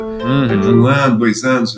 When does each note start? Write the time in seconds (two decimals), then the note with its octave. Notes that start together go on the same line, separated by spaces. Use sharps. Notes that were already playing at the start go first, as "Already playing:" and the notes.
Already playing: A3
0.20 C5
0.49 G3 G4
0.57 A3
0.67 G3